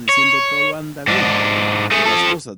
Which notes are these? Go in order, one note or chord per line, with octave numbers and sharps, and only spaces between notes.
C#5
G#2 D4
A3 G#4
F3 A4